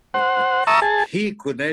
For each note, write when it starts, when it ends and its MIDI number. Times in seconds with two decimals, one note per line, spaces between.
0.14 0.64 72
0.14 0.64 78
0.67 0.80 76
0.67 0.80 81
0.67 0.80 82
0.67 0.80 85
0.67 0.80 87
0.67 0.80 88
0.82 1.04 68
0.82 1.04 81